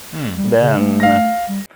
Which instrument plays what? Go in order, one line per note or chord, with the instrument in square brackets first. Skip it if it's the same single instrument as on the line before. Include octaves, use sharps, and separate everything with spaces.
[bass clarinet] G3
C#3
A3
[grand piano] F5 A#6
[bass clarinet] G3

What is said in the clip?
Mm. Det er en,